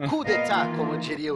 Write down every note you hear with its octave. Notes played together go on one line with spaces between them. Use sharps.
A#2 B3 A#4 D#5 F5
D#3 E3 A#3 F4